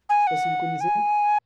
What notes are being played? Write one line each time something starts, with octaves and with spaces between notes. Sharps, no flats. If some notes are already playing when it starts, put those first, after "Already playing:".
G#5
F#5
G#5